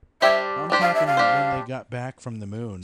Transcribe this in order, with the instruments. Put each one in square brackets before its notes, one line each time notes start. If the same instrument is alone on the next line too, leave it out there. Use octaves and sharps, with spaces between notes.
[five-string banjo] G3 D4 G4 C5 [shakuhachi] E5
[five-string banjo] G3 D4 G4 C5
[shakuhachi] F5
E5
F5
[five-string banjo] G3 D4 G4 C5